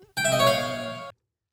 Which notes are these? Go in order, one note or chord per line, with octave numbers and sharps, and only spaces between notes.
G5
E5
D#5
C#5
F5